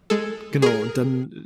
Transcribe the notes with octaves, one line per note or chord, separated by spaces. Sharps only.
G#3 A4
G#4 A#4